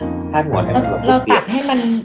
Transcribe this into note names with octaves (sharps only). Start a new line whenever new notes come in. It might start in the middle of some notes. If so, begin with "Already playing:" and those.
Already playing: F2 D#3 A#3 C#4 D#5
C2 A#2 F3 C#5
D#5
F5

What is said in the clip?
พาดหัวให้เรามันแบบเราเปลี่ตัยดนให้มัน